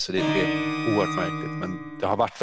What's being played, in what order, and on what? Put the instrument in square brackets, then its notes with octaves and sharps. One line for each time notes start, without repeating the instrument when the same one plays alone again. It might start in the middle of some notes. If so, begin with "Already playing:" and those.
[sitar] D3 [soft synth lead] D#3 [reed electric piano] D#4 [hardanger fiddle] D6 D#6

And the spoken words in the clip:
Så det, det, är oerhört märkligt. Men det har varit